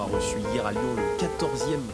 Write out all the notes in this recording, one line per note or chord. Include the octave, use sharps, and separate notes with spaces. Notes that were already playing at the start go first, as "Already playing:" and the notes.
Already playing: G2 D#3 G#3 B3
A4 B4
A#4 C5
A4 B4
G#4 A#4
G4 A4
G#4 A#4
A4 B4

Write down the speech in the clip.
a reçu hier à Lyon le 14e